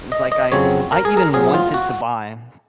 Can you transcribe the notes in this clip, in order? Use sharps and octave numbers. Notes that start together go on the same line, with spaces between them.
D#5
D#5
F2 C#3 F#3 C4 C#5
A#4
G#4
A#4
A#2 F#3 C4 G#4
F4
F#4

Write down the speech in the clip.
It was like I, I even wanted to buy,